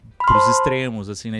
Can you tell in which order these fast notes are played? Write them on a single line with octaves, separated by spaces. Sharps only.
B5 F6 C6 A5 C5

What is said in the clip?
para os extremos, assim, né?